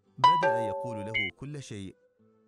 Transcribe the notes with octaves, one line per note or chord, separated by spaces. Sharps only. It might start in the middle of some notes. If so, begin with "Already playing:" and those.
B5
G4 C#5 A5
C7 C#7 F#7